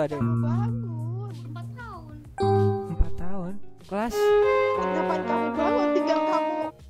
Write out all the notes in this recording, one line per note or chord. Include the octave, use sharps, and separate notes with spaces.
A#2
G#2 G4 G5
G#4
C5
F#3
A#3
D4
D#4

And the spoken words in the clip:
adanya? kamu bangun Umur empat tahun. Empat tahun. Kelas Put ngapain kamu bangun tinggal kamu